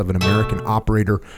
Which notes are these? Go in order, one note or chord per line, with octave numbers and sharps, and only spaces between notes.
B2 A3 E5